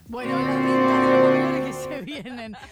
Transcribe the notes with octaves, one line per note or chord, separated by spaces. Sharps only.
A#2 D3 C4 F#4 C5 D5